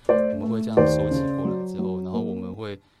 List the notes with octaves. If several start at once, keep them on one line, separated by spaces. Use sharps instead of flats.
A3 C5 D5
A3
D#2 C5 D5
C#3
F#3
F#3
A#3